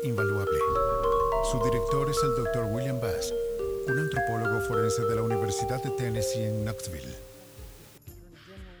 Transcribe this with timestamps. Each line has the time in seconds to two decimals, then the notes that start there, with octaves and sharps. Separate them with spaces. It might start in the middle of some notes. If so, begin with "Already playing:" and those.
Already playing: A#4
0.18 G4 F6
0.47 A#4 E6
0.61 C#6
0.75 C#5 E6
0.89 C#6
1.04 A#4 C6
1.12 C#6
1.20 C6
1.32 E5 A#5
1.61 A#4 C6
1.89 A#4 C#6
2.17 A#4 E6
2.45 E5 G#6
2.74 C#5
3.03 A#4
3.31 A#4
3.59 G4
3.88 G4 G6
4.16 F5 G#6
4.45 G4 F6
4.73 A#4 E6
5.02 A#4 E6
5.30 G4 G5
5.59 G5
5.88 G4
6.16 C5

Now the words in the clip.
invaluable. Su director es el Dr. William Bass, un antropólogo forense de la Universidad de Tennessee en Knoxville.